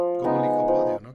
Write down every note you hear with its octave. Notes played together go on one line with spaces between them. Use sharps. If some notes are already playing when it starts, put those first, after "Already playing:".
Already playing: F3
G#3 B3 D#4
F3